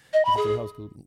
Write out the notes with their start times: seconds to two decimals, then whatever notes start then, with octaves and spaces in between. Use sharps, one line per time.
0.13 D#5
0.25 B5
0.37 G#4